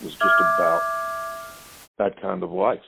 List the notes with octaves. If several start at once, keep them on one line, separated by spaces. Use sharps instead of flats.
E5 D6 F6 G#6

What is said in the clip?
was just about that kind of life.